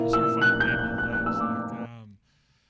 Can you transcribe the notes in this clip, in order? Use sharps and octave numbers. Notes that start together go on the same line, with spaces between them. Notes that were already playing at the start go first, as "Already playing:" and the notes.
Already playing: A#2 A#3 E4
E6
F#6
G6
F#6
F#6
F#6
E6
D6